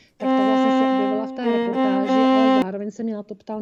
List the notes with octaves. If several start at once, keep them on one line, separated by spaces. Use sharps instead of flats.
C4
A#3
C4
C4